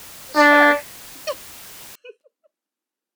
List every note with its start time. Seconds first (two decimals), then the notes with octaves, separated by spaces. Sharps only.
0.36 D4